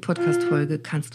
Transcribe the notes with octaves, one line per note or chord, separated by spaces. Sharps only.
F4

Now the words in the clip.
Podcast-Folge kannst